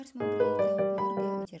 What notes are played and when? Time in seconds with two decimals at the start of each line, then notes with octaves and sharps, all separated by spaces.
0.20 G#2 G#4
0.40 G#2 B4
0.59 G3 D5
0.78 G3 D5
0.98 G3 B5
1.17 G3